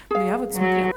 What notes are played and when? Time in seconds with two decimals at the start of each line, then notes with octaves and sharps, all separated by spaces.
0.11 G#4 F5
0.54 F#3